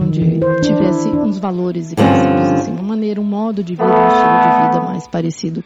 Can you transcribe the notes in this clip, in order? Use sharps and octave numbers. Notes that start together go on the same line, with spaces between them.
D#3
E3
C5
D4
E4
D4
G2 D3 F3 C4 C#4
A3 B3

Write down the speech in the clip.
onde tivesse uns valores e princípios, assim, uma maneira, um modo de vida, um estilo de vida mais parecido